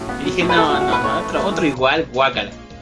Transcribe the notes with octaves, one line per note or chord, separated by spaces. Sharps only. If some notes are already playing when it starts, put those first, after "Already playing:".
Already playing: A2 F#3
B3
F#3
A2
B4
A3 A4
F#4
A2
F#4
A2 B4
A3 C#5
A3
A3
E3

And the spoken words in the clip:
Y dije, no, no, no, otro, otro igual, guácala.